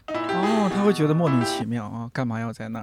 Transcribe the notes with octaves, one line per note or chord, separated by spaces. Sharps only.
D#4
A#2 E4
G4
A#2 G#4
B2
B2
A#2 E4
G4